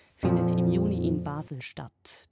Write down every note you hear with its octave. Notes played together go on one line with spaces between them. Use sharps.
F2 A#2 F3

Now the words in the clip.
findet im Juni in Basel statt.